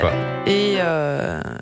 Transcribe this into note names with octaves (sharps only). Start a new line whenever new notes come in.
C3 F#3 C4 E4 D5
B2 A3 C5